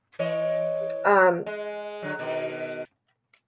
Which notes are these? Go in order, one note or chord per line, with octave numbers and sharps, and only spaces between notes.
E3 C#5 D#5
G#3
D3 F#3
B2 D#3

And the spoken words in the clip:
Um